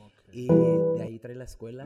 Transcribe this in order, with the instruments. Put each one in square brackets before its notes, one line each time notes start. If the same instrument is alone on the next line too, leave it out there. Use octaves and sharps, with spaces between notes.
[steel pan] E3 G3 [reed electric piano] B4